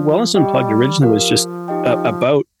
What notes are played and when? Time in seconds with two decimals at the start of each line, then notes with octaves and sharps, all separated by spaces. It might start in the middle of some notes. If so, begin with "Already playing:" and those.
Already playing: F3
0.35 G3 G4 D#5 G5
1.01 F3 G4 A#4 F5
1.68 D#4 G4 D#5 G5